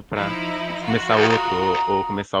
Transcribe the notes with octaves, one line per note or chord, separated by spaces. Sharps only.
F3 D#4 E4
F4 F#4
A#5 D#6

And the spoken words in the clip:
pra começar outro ou, ou começar